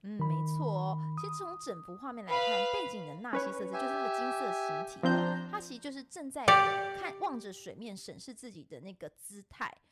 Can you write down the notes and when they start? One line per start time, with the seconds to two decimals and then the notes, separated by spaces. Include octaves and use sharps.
0.19 D#3 B5
1.18 D#6
2.29 B4 F5 B5
3.33 C#4 B4 C#5
3.73 G4 E5 G#5
5.03 F3 C4 D4 C5 A#5 G6
6.48 G4 D5